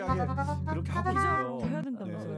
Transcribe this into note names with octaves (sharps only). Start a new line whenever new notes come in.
F2 C#3 F#3 C4
B3
C4
C#4
D4
D#4
F4
F#4
G4
E3 A3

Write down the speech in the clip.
하게 그렇게 하고 기자 있고요. 해야 된다면서요.